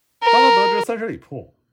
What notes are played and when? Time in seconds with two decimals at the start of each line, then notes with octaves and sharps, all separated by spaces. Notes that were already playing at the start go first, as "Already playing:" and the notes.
0.23 A#4